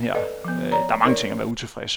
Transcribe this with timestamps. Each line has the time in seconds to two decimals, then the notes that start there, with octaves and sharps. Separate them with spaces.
0.14 A4 B4 D5 D#5
0.44 F3 B3
0.72 C#5 D5 A#5
1.04 D#4 A#4 C#5 D5